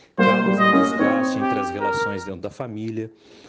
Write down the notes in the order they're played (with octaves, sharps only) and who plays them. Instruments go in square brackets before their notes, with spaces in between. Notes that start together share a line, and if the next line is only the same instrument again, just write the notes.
[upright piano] G3 A#3 [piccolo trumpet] C5
[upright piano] G3 A#3
[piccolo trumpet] D#5
[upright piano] A#3 C#4
[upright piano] C4 D#4 [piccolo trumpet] C#5
[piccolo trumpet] G4
A#4